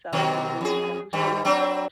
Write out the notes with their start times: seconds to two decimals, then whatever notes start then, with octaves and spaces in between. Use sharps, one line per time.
0.13 B2 D#3 F#3
0.61 F2 G#4
1.13 G2 D#3 G3
1.45 F#3 C4 D4